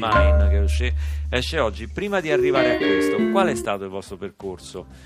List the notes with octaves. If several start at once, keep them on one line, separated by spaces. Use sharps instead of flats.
D2 C6
F#4
D#4 F4 F#4 D#5
D4 G4 A#4 C#5
A3 F4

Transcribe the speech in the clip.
Mine che esce, esce oggi. Prima di arrivare a questo, qual è stato il vostro percorso